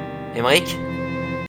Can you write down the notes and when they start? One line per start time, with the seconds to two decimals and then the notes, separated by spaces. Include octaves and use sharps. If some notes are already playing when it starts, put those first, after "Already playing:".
Already playing: E2 C3 D#3 G3
0.40 F2 C3 E3 C5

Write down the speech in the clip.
Emeric.